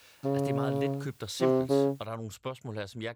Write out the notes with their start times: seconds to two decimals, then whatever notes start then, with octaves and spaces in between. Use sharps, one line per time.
0.24 C#3
1.41 C3
1.69 C#3